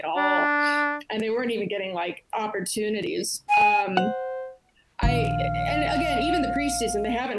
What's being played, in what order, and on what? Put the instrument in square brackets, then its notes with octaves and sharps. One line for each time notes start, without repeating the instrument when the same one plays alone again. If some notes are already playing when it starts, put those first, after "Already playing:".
[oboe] D4
[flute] G#5
[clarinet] C5 [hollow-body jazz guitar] F#5
[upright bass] A#1 D#3 [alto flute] F5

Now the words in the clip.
at all and they weren't even getting like opportunities. Um, I and again, even the preseason, they haven't